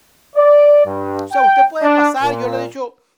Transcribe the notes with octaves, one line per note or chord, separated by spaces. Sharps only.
D5
G2
G5
D4
A#2